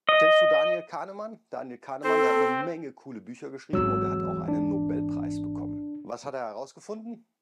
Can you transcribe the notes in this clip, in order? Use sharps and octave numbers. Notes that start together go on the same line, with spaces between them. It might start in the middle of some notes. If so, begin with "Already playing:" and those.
D#5
C4 A4 C5
G#1 E2 F#3 E6
D4